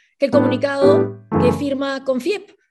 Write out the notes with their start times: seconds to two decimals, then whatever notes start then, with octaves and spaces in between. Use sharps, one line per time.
0.32 A2 G3 B3 D4 G4
0.82 A2 G3 B3 D4 G4
1.32 F#2 C#3 E3 A3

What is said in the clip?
que el comunicado que firma CONFIEP